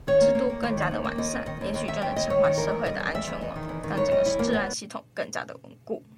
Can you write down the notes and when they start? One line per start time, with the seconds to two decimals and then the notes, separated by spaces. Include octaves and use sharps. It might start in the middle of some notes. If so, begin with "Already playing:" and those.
0.07 D#3 C#5
0.21 A#3
0.35 A#3
0.50 A#3
0.63 D#2
0.77 D#3
0.91 D#2
1.05 A#3
1.18 D#2 D#5
1.33 D#3
1.46 D#3 D#5
1.61 D#2
1.74 D#2 D#5
1.88 D#3 E5
2.02 D#2 G5
2.16 D#2 D#5
2.30 D#3 C#5
2.44 D#3
2.58 E2 A#4
2.71 D#3
2.85 G3 D#5
3.00 E2
3.14 G3 E5
3.27 E2
3.41 E2 D#5
3.56 D#3
3.69 E2
3.84 D#3
3.97 E2 C#5
4.11 G3 D#5
4.26 E2 E4
4.39 E2 A#3
4.53 B3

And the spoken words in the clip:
制度更加的完善，也许就能强化社会的安全网，让整个治安系统更加的稳固。